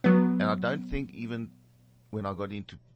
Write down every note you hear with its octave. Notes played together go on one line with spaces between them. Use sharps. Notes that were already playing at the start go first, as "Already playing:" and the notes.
F#3 B3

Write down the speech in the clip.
And I don't think even when I got into